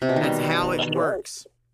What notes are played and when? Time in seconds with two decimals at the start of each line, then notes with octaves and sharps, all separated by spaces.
0.02 C3
0.09 B2
0.16 D#3
0.24 G3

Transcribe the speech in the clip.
That's how it That's right. works.